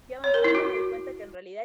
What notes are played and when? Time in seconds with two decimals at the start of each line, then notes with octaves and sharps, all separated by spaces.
0.24 C#5
0.34 A#4
0.44 E4
0.55 F#4